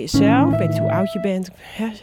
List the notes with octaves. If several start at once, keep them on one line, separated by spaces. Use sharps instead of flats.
A2 D#3 E3 C#4
E5